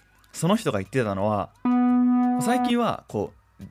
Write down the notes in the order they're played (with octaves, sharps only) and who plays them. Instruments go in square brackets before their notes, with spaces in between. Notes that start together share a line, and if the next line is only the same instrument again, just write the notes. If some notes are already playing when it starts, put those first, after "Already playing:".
[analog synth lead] B3